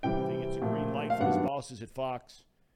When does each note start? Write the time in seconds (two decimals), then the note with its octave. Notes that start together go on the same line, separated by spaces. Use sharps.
0.03 C3 E3 G3 C4 G5
0.62 A#2 F3 A3
1.10 F5
1.20 G2 D#3 F#3 B3 D4 F#5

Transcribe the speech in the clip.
if he gets a green light from his bosses at Fox,